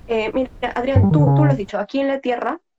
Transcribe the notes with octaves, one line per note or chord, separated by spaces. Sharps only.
G2
G3
D#3
D3
C#3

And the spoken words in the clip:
Eh, mira, Adrián, tú, tú lo has dicho, aquí en la Tierra